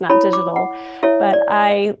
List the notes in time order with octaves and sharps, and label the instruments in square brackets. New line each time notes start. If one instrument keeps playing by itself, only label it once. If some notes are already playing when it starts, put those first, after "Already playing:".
[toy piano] E4 A4 C#5 B5
D6
F#5
E4 A4 C#5 E5
D5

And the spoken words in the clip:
not digital but i